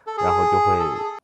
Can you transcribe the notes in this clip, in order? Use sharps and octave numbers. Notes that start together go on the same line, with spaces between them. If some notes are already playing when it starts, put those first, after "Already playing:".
A4
G#4
A4
G#4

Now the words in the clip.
然后就会